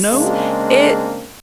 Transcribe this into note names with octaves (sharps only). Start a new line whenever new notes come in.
C#3 G#3 A#3 C4 D4